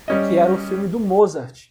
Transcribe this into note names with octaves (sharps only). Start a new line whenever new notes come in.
G3 C#4 D#5